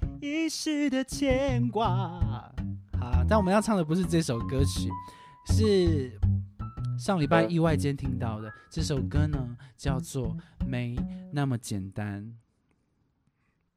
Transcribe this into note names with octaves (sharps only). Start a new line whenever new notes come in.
C#3
C#3
C#3
B2
B2
A2
G2
F#2
E2
E2
F#2
F#2
F#2
F#2
G2
G2
A2
B2
G2
A2
G2
F#2
F#2
F#2
F#2
F#2
D3
E3
E3
F#3
F#3